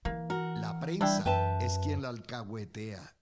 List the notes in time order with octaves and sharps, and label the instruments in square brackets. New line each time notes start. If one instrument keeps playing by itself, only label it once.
[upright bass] E3 [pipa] A#3
[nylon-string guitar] F#4 [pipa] A#4
[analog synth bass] G3 [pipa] D4 E4 G5
[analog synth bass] F#2 [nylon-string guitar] B4 E5 A5 [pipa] G5